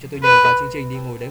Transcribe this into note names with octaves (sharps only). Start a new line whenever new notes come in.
B4